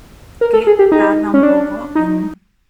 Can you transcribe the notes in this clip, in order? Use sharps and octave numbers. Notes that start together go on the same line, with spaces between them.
A#4
A4
G#4
G4
D#4
C#4
D4
D#4